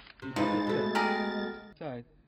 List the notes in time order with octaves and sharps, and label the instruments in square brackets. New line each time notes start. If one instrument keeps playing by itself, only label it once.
[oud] C3
[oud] E3 D#4 [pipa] F3 [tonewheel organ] G#3 A6
[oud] B2 A3
[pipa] G4 G#4 A#4